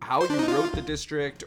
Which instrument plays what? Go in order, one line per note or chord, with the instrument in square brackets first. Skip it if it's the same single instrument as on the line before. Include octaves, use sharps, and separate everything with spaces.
[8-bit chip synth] C5
D4
D#4
F4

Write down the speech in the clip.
how you wrote the district,